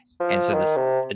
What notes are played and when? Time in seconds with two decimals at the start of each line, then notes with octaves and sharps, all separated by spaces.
0.20 F3
0.54 D#3
0.76 C3